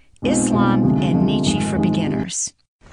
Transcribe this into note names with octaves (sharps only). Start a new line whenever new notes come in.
B1 B2 G#3 C4 F4
B1 B2 G#3 C4 F4
D2 C3 F3 G#3
D2 C3 F3 G#3
G#1 G#2 F3 G#3
G#1 G#2 F3 G#3
C3 G#3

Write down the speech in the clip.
Islam, and Nietzsche for beginners.